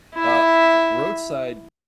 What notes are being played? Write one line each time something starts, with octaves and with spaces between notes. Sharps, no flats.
E4 E5